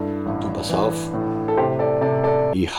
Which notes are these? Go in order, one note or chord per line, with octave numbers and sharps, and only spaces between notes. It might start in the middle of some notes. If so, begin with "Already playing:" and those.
Already playing: G2 E4 A4
A1
E3
A2
A4
C3 G4 C5
A4 D5
C3 A4 D5
A4 D5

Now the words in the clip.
du pass auf, ich